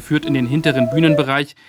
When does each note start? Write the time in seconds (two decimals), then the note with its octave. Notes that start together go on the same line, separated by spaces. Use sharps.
0.21 E4
0.49 E4
0.64 E5
0.78 E5
0.92 B4
1.06 D5